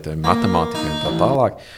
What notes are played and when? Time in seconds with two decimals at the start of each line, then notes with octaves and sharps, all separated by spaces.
0.24 A#3
0.75 D#4
1.05 A1